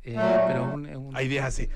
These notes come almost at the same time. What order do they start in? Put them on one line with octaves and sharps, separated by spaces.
A3 F#3 A#2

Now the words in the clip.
en- pero un, un- Hay días así.